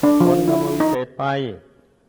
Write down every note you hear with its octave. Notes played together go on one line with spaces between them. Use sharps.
D4
F3
E4
D#4